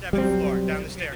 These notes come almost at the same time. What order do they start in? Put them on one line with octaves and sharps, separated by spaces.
G3 C4 F#3